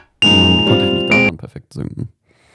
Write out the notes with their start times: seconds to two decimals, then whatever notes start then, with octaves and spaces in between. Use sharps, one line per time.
0.22 A#2 F3 G#3 D#4 F7
0.67 G3 C4 F4
1.11 G#3 C4 D7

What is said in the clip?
Und dann konnte ich mich daran perfekt sinken.